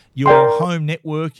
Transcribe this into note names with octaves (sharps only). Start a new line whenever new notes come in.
A#4 D5 G5 C6